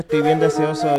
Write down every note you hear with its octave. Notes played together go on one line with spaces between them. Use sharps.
A#4
F#5
A4
D#4
F5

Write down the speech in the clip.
estoy bien deseoso